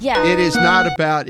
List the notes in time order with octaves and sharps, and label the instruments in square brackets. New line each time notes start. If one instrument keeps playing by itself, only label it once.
[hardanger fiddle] D#4 [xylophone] B4
[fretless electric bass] A#3 [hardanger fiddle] F#5 [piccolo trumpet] F#6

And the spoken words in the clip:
Yeah. it is not about.